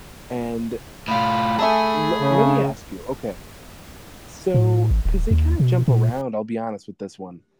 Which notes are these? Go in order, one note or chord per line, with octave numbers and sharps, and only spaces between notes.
A2 F4 B5
A3 G#4 E5 A5
C#3
A2
G#1
D1
D#2
B2
A#2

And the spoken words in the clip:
And le- let me ask you, okay. So, because they kind of jump around, I'll be honest with this one.